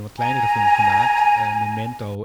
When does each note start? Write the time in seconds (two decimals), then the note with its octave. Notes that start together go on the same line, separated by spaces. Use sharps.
0.19 G#5 A#5